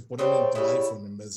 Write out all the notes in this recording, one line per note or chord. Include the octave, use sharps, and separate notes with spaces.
C#3 G3 C4
C#3 G3 E4